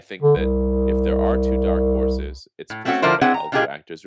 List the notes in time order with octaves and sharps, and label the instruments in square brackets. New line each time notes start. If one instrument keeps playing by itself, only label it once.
[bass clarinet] D3
C2
[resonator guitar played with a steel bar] A2
A3 C4 C#4 D#4 F#4 A4
D3 F3 D4 E4 A#4 C5
C4 D4 E4 G#4 F#5
A#5
A#2 D4 F4 G4 G#4 D#5